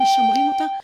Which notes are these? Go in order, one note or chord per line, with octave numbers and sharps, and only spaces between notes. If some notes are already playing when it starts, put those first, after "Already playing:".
Already playing: G5